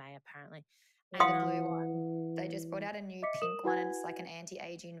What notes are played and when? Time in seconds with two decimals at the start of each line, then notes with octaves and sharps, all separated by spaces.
1.20 E3 F5 F#5 C6 D#6
3.23 D#5 E5 D6 B6 C#7
3.42 A#4 D#6 E7 F#7
3.64 E4 F#4 B4 F#5 G#5 G#6